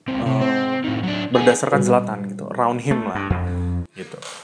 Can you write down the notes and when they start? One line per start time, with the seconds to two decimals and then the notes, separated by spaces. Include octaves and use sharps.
0.08 C#2 C3
0.26 C3
0.41 C4
0.84 A2 D#3
1.03 F#3 D4
1.36 B3 G#4
1.71 A#2 G3 F#4 B4
2.91 A3
3.15 G2
3.30 F2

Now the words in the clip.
uh, berdasarkan Zlatan gitu, round him lah gitu.